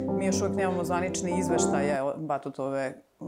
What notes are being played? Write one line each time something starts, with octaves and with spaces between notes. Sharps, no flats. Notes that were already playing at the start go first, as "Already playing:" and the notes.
Already playing: G2 E3 C4
G3
G2
G3
F2
E3
F2 D4
F4
G3
F4
G4